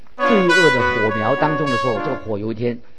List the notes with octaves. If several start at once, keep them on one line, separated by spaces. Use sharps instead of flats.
B3 D4 F4 C#5
B4
B3 F#4 B4
C#5
B3 D4 F#4
C#5
G#3 D4 F4